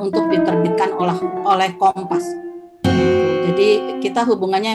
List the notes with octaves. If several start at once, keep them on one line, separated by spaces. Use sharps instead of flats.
E4
D#4
A4
A4
F#4
F#4
A5
G5
F4
C4 F#4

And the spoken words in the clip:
untuk diterbitkan oleh oleh Kompas gitu. Jadi kita hubungannya